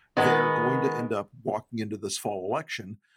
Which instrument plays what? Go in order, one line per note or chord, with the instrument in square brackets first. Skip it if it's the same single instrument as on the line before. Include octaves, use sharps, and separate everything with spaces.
[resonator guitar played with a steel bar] D#3 G#3 B3